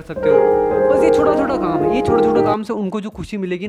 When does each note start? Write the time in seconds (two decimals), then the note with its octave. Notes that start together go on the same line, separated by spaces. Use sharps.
0.16 G2 C5
0.23 A#4
0.30 G#4
0.38 G4 A#4
0.43 D#3
0.71 G2 G#4 C5
0.98 D#3 G4 A#4
1.26 G2 D#4 G4
1.39 F4
1.53 D#3 F4
1.67 F4
1.80 G2 F4 G#4
2.08 D#3 G4 A#4
2.35 A#2 D#4 G4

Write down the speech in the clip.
सकते हो। बस ये छोटा छोटा काम है, ये छोटा छोटा काम से उनको जो खुशी मिलेगी